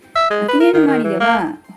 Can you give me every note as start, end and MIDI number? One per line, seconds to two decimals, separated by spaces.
0.15 0.29 76
0.30 0.44 56
0.48 0.58 71
0.60 0.73 70
0.73 0.86 51
0.87 1.03 51
1.04 1.17 52
1.20 1.36 58